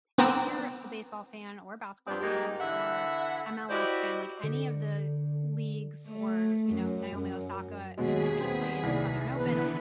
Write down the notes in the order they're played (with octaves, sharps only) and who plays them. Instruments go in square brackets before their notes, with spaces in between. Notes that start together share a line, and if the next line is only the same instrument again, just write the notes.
[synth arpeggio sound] B3 C4 A#5 D6 E6 F#6
[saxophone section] G2 F3 B3 C4 G4 D5
G#2 A#3 D#4 G4
D3 E3 E5 F#5
E4 F#4 G4 C5 D5 D#5
[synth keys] D3
[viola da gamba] A3
F#2
F#2
[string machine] D#2 G#4 B6 [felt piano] B2 G#3 [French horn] F#3
[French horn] B3 [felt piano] C4
[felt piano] C2 D5
[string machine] D3 E3 B3 [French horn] B4